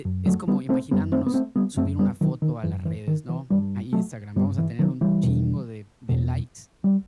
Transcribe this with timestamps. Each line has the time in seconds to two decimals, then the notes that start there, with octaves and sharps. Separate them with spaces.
0.05 F#2
0.26 F#3 A3
0.48 G3 B3
0.69 A3 C4
0.91 F#2 G3 B3
1.12 A3 C4
1.27 B3
1.34 A3 C4
1.56 G3 B3
1.77 F#2 A3 C4
1.99 G3 B3
2.21 D#3 F#3
2.42 D#3
2.63 F#2 E3
2.85 E3
3.08 D#3
3.29 E3
3.50 G2 E3 G3
3.93 F#3 A3
4.36 G2 G3 B3
4.58 E3
4.79 D#3 F#3
5.01 E3 G3
5.23 E2 B2
6.09 E2 B2
6.84 G3